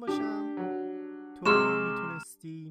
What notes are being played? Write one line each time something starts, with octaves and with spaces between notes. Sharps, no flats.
D4 G4
F#3
C3 G#3 C6 C#6 E6 F6 E7